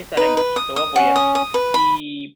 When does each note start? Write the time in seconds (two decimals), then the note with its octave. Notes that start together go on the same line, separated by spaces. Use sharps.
0.17 D#4 B4
0.37 B4
0.56 D#6
0.76 D#6
0.95 C#4 F#5
1.16 D#6
1.35 D#6
1.54 B4
1.74 B5